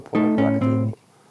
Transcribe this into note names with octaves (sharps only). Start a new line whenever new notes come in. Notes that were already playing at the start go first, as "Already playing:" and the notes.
A3 D#4
A2 C#4
A2 C4